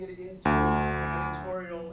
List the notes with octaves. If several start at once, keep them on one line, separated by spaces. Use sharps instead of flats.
D2